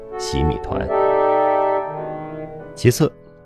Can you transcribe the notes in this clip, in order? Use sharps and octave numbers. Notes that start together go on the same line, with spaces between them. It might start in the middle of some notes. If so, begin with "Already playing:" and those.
F#4 A4
G2 C3
D#4 G4 A4 D5 E5
D#3